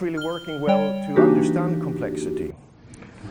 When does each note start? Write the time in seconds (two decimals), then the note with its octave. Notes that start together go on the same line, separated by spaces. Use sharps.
0.17 F6 G7
0.67 G3 C#5 G5
1.16 E3 A#3 D4 D#4 F#4 G4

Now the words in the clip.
really working well to understand complexity.